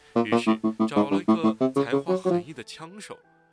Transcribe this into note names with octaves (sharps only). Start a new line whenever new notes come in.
A#2
A#2
A2
A2
A2
G#2
G2
A2
A2
C3
C#3
C#3
F#3
F#3
F3